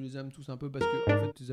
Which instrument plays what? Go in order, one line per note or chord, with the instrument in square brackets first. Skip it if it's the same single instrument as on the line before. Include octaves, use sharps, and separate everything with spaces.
[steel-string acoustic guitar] A#4
[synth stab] G#2 D4